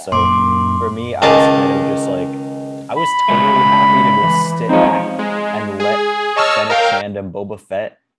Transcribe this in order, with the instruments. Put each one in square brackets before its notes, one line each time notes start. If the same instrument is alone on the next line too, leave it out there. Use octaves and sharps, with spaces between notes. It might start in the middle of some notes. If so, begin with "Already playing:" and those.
[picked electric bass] F#2 A#2 [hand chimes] C6 D6
[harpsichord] C#2 D#3 G#4 A#4 A5 D6
[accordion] B5
[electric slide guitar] C#3 G#3 A3
E3
[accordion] F3 G#3 D#4 [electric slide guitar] C4 C#5
[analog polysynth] G#3
G#4
C#5 D#5 A5 C#6 E6 F6
A#4 F5 G5